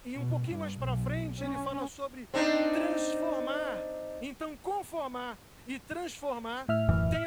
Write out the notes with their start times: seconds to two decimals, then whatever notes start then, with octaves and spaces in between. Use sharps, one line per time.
0.16 B2
0.47 G2
0.80 B1
1.41 C#4
2.34 C4 D4 D#4
6.68 A2 E5 F6
6.88 D#1 F#2 E3